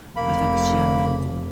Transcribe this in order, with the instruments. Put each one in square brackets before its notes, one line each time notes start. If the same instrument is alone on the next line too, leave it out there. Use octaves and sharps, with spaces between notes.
[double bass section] F1 [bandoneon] A#3 B5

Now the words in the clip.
私あの